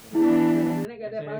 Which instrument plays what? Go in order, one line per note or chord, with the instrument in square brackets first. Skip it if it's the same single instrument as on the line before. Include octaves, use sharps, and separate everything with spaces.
[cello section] E3 B3 D4 [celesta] E4